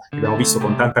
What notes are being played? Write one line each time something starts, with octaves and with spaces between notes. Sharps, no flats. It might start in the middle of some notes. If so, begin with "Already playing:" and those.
D3
A4
A3
C3 G4